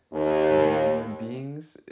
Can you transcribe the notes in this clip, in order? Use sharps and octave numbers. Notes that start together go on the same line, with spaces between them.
D#2